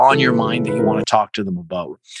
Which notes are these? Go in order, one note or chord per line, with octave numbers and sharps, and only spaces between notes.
C#3 E3 G#3 A4
B4
C#3 E3 G#3
B4
C#3 E3 G#3 A#4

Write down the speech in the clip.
on your mind that you want to talk to them about.